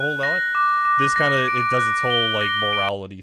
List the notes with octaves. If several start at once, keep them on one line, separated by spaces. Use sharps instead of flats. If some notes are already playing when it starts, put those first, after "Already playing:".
Already playing: F#6
A#6
D6
D6
A#6
D7
F#6
G7
A#6
D7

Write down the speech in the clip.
whole lot, this kind of it does its whole like morality